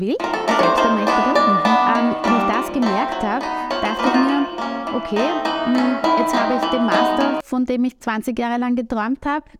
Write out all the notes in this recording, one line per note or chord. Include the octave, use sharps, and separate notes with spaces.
F3 A#4
A4
A3 D4 A#4
C#5
C5
D#3 C5
G#3 B3 D4
G#3 D5
B3 D4
D#3
G3 A#3 D4
F3
A3 C4
F#3
B3 D#4
F3 C#5
C5
A#3 B4
D#4 F#4
F4
F3
A#3 C#4
E3
A3 C4 D#4
E3 D#4
A3 C#4
D#3 E4
G#3 C4 D#4
E3
G#3 B3 D#4
D#3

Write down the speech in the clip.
will. Selbstermächtigung. Mhm. Ähm, wie ich das gemerkt habe, dachte ich mir, okay, mm, jetzt habe ich den Master, von dem ich 20 Jahre lang geträumt habe,